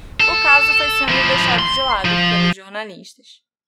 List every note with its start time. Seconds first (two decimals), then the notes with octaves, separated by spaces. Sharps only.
0.20 A4
1.09 F3 E4
1.59 C6
2.05 F3